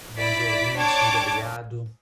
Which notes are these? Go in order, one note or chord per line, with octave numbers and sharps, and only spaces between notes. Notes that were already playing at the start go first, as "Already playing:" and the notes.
E4 D5 B6 D7
D4 C#5 G5 A5 D6 G#6